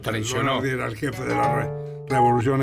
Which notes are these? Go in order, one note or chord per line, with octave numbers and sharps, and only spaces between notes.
F#3
G#4 A4 B4 C#5
D3 D5 F5
G#4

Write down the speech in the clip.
traicionó. Lonardi era el jefe de la re- revolución